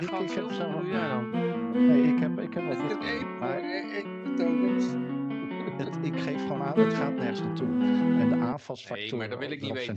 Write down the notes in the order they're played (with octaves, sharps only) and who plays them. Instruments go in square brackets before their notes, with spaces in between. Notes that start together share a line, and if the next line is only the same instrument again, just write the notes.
[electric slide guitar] E4
B3
G3
D#3
[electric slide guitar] A2 [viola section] A3
[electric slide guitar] A3
[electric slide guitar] F3 [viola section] A#3
[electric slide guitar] A2
[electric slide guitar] A2 [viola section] B3
[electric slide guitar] A3
F3
A2
[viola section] C4 [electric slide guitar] F4
[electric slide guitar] D4
A3
F#3
F4
D4
A3
F#3
[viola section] B3 [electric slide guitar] C#4
[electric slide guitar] A3
F#3
C#3
C#4
A3
F#3
C#3
E3
C4
G3
E3
[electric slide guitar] E3 [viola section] A3
[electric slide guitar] C4
G3
E3
[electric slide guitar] A2 [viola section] B3
[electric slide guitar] G#3
E3
A2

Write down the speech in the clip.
Ik- Goud, zilver? zelf- Wat doe jij dan? nee, ik heb, ik heb wel Is het bitcoin. Maar even tokens? Het, ik geef gewoon aan, het gaat nergens naartoe. En de aanvalsfactoren Nee, maar dat wil ik niet weten.